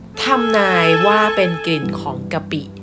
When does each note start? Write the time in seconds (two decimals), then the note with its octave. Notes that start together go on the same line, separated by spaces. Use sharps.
0.18 A4 G#5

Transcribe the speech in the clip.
ทำนายว่าเป็นกลิ่นของกะปิ